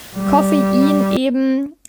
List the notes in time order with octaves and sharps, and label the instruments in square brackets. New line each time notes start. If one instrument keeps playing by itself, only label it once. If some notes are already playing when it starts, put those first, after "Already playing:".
[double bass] G3